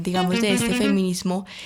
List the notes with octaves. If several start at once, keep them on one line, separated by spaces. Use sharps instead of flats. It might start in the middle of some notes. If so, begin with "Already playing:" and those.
F#4
A#3
B3
A#3
B3
C#4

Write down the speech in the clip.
digamos, de este feminismo,